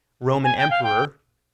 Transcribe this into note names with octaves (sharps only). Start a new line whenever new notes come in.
G#5
G5
F5
G5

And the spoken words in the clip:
Roman Emperor,